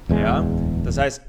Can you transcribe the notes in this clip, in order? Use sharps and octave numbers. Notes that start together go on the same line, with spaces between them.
D1 E2 G#3